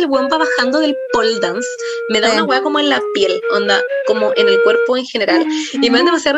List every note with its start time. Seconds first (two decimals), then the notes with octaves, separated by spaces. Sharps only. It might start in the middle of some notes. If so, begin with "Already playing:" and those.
0.14 C#5
0.38 B4
0.60 C5
1.08 B4
1.31 A#4
1.54 B4
1.77 A#4
2.47 G4
2.95 G#4
3.19 A4
3.41 A#4
3.65 B4
3.88 C#5
4.04 C5
4.15 B4
4.19 C5
4.35 A#4
5.29 E4
5.44 D#4
5.75 C#4
5.87 C4
5.99 F4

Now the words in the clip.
el weón va bajando del pole dance me da Sí. una weá como en la piel, onda, como en el cuerpo en general. Y me dan demasiado